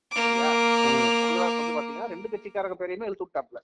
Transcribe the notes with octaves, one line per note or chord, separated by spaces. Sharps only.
A#3 D6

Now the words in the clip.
சரியா? முருகதாஸ் வந்து பாத்தீங்கன்னா ரெண்டு கட்சிக்காரங்க பேரையுமே இழுத்து விட்டாப்ல